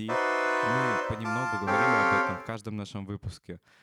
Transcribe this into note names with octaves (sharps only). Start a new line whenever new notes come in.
D#4 F#4 B4 C5 D5 E5
F4 A5 D6
C4 C#4 G4 A4 F5 G5